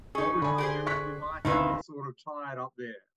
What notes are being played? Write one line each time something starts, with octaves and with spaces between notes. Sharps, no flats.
C#4 D#4 G#4
D3 G#5 B5
G4 G#4 C5
C#6 F#6 B6
D2 B2 D#3 C4 D#4 E4 B4 F5